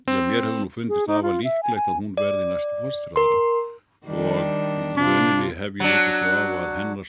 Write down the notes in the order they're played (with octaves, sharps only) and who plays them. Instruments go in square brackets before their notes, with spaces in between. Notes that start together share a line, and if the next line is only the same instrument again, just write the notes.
[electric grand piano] C4
[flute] G#4
D#4
F4
E5
G#5
G#5
[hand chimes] D5
A#4 C6
[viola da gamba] D#3 G3 D4
[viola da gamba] C3 F4 [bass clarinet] D4
[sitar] F#3 D4